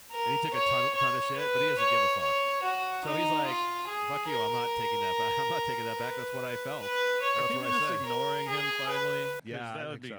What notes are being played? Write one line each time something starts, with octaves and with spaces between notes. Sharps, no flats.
A#4
C#5
C#5
B4
C#5
C#5
F#4
D#4
F4
G#4
A#4
B4
B4
C#5
C#5
A#4
G#4
B4